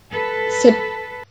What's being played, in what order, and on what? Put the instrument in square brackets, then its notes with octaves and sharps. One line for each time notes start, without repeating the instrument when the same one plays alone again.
[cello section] A4 B4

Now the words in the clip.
se,